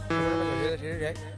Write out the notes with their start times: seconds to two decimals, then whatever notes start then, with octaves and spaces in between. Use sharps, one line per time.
0.10 E3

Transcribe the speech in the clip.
什么什么小学的谁谁谁，